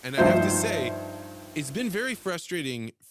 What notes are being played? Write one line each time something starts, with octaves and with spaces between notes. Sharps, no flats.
G2 F3 D#4 C5 E5